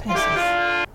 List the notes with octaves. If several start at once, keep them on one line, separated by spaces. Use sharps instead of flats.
F4
D3 E4 G4
E4
E2 D4 F4
D3